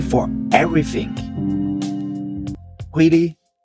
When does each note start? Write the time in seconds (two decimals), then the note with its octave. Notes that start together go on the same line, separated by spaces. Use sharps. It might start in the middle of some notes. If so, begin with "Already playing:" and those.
Already playing: C3 D#3 F#3 A3 C4
1.36 C3 D#3 G3 D4